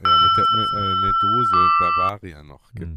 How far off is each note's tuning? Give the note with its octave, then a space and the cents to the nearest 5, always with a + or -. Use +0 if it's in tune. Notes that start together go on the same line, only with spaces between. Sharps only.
E6 +30
D6 +5